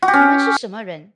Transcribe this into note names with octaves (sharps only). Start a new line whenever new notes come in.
F#4
G4
C#4